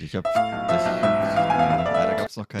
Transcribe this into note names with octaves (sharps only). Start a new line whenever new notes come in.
E5
A2 F5
B1
F3 E5
B1
G#2 E5
A1
E3 F5
G#5
B3
F5
F1 F5
E5
A3 D5
E5
A3